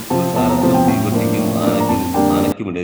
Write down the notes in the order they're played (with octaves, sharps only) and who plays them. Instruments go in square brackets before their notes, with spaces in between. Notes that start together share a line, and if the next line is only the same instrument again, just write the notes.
[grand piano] C3 F3 C4 A5
E2 A5
A#5
C3 F3 C4 A5
G5
A2 G5
F3 A#3 D4
A2
F3 A#3 D4
A#5
F2 A5
D3 G3 A#3 D4 G5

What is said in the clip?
പുരുഷാരത്തിനും തീവട്ടിക്കും ആനയ്ക്കും ആനയ്ക്കുമിടെ